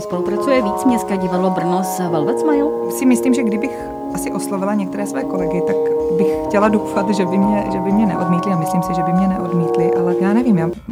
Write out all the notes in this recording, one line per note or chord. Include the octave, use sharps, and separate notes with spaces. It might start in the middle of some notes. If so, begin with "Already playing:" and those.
Already playing: G#3
F3
G#3
F#3
F#3
F#3
D#4
C4
G#4
A#2
A#2
A#2
A#2
A#2
G#3
G#4
C#3
C#3
G#3
C#3
D#4
D#3
D#3
D#3
D#3
D#3
D#3
C3
C3
C3
C3
C3
C3
F#3
F#4
F#3
F#3
F#3
F#4
A#2
A#2
C4
F3
A#2
A#2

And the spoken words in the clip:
Spolupracuje víc Městské divadlo Brno s Velvet Smile? Si myslím, že kdybych asi oslovila některé své kolegy, tak bych chtěla doufat, že by mě, že by mě neodmítli a myslím si, že by mě neodmítli, ale já nevím, já